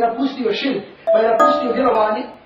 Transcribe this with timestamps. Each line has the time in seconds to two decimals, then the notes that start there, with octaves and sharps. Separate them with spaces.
1.07 E5
1.40 D#4 D5 F#5 D#6
1.95 A5